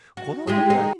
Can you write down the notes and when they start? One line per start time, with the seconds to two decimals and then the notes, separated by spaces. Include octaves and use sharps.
0.17 F#4
0.47 G#3 G4 G#4
0.70 D#4 G#4